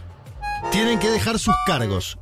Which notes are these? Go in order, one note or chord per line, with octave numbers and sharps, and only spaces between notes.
G#5
F3 G#3 A#4
F#5 D6
F#3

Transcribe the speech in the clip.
Tienen que dejar sus cargos.